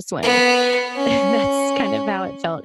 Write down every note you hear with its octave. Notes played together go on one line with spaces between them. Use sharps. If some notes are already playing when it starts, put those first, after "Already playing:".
B3
C#4